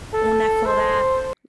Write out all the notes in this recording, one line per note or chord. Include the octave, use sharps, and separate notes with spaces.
A4
C5